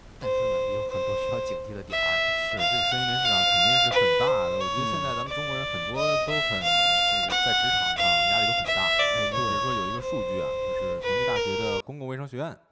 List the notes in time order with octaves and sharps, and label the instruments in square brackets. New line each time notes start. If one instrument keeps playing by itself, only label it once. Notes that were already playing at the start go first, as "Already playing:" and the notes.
[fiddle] C5
C5
E5
F5
F#5
F5
B4
C5
C#5
D5
D#5
E5
F5
F#5
F5
E5
D5
C#5
C5
B4
A#4